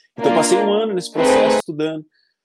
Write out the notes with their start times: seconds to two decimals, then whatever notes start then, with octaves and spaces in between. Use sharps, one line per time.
0.21 A#3 D4 F4
1.16 A3 C4 D#4 G#4 B4